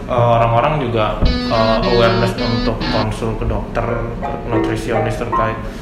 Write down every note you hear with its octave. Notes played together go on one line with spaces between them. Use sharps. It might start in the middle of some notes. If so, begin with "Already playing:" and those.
A#2
B3
A#3
F#3
B3
B2 D#3
B4 C#5
C#5 F5 G#5 D#6
E4 G4 A4 A#4 E5 F#5
G#4 A4 D#5 E5 F#5 G5
F4 E5 A#5 C6 E6